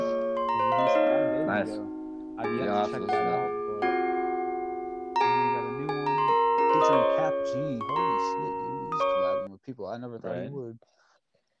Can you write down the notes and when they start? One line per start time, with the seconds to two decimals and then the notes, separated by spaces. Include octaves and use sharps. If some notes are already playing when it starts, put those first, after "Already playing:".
Already playing: A#3 F4 G#4 C#5 C#6
0.37 C6
0.49 A#5
0.59 C5 C6
0.72 F5
0.79 D#5
0.87 C#5
0.95 D#4 D#5
1.06 C4 D#4 F#4
2.44 A#3 F4 G#4 G#5
3.09 F#5
3.13 G#4 G#5
3.82 C4 F4 F#4 G#4 F#5
5.16 A#5
5.20 C4 F#4 G#4 G#5
5.89 G#4 G#5
6.06 A#5
6.18 C6
6.28 A#4 A#5
6.58 C#4 F4 G#4 A#4 A#5
6.69 C5 C6
6.81 D#5 D#6
6.93 C#5 C#6
7.81 C#6
7.89 C6
7.96 C#4 F#4 A#4 A#5
8.92 D#6
9.00 C#5 C#6